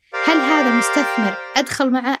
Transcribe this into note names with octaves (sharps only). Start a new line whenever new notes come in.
G4 A#4 C5 D5 F5 G5